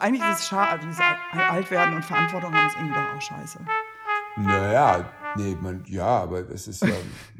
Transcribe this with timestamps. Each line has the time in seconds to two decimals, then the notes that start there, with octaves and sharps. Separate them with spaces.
0.21 E4
0.60 E4
0.99 F4
1.37 F#4
1.76 G4
2.13 G#4
2.53 G#4
2.91 G#4
3.68 A4
4.07 G#4
4.46 G#4
4.84 D4
5.23 D4